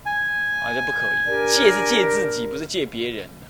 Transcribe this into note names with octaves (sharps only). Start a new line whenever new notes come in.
G#5
D4 G4 A#4